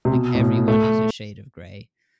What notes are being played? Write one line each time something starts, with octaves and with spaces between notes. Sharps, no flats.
C3
B2
A2
B2
A3